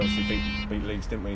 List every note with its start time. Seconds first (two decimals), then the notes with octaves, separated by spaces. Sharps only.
0.02 G#3 C4